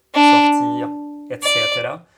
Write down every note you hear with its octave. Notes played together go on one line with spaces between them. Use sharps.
D4
D5